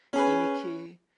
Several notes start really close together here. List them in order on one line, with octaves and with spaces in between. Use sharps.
C#4 G#4 B4